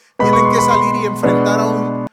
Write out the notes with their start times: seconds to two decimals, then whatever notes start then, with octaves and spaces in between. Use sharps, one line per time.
0.19 B2 G#3 B3 B5
0.33 C#6
0.45 C6
0.59 B5
0.71 C6
1.23 B2 G#3 B3 D4